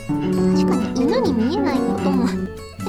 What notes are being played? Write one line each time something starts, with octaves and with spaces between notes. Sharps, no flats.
D3
F#3
F#3
D4
B3
A#3
B3
B3
C#4
B3
A#3
G3
F#3